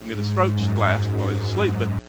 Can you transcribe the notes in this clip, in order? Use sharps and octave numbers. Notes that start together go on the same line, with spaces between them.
G#2
F#2